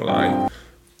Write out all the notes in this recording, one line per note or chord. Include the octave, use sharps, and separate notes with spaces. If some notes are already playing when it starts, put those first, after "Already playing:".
G2 F3 C4 G5
G5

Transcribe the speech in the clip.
allein,